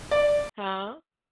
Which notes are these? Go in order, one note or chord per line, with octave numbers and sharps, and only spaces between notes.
D5